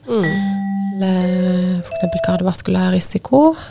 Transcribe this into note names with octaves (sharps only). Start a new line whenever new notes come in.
G3
C5
E5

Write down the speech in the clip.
Mm. Eller f.eks. kardiovaskulær risiko.